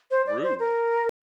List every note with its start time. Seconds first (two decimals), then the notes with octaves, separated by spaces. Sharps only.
0.11 C5
0.27 D5
0.43 C5
0.60 A#4